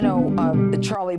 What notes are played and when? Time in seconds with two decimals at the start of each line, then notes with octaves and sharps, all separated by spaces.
0.01 D3 B3
0.15 D3 B3
0.28 G3
0.36 D3 B3
0.53 B2 G3
0.72 G3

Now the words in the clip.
know, uh, Charlie,